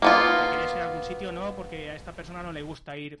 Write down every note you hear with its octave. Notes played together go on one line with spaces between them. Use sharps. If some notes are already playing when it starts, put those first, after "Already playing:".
A#3 B3 F4